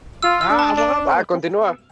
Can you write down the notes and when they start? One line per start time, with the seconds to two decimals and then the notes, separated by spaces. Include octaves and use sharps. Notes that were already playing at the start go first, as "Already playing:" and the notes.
0.23 F4 E6
0.41 E6
0.50 D4
0.59 A5
0.77 D4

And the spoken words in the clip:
Ah, abogado. Ah, continúa.